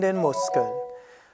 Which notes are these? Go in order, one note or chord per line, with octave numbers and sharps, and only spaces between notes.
E5
B5
C#5
F#5
B4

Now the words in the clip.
den Muskeln.